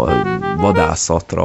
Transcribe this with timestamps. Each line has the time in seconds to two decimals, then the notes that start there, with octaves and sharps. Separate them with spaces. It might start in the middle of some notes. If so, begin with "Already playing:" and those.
0.09 G4
0.24 F#4
0.41 G4
0.58 G#4
0.74 A#4